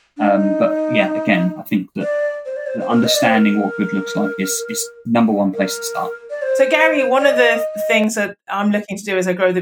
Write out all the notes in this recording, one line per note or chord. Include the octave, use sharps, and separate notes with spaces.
D4
D#4
D5
C5
D5
C5
C5
A#4
D#5
D5
C5
A#4
A#4
D5
C5
D5
D#5
D#5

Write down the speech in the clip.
Um, but yeah, again, I think that that understanding what good looks like is is number one place to start. So, Gary, one of the things that I'm looking to do as I grow the